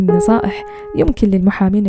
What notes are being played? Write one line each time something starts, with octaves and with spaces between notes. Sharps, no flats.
G#4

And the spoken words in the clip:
النصائح يمكن للمحامين